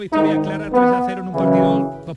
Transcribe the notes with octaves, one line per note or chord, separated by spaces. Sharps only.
G#2 D#3 D#4
D#4
B3
F#2 C#3 E3